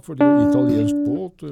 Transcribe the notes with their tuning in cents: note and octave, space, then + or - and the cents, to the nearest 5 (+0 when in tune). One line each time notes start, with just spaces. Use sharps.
D4 -25